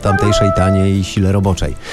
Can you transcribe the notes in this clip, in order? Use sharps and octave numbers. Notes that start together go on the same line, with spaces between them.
G#4
G5
G#4
F4
E5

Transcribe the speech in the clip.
tamtejszej taniej sile roboczej,